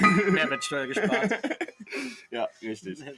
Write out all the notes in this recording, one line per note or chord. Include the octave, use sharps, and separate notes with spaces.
D#6 B6 D7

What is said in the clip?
Mehrwertsteuer gespart. ja, richtig.